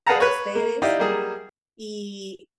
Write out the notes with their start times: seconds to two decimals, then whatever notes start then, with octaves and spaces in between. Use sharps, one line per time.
0.06 G#4 B4 F5 F#5 A5 A#5
0.20 B4 C#5
0.55 A#3
0.82 D#4 E4 G4 D5 D#5 F5
0.99 F#3 G3 A#3 G#4